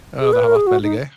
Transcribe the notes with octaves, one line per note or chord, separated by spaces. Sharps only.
G#4
B4
A#4
G#4
F#4
D#4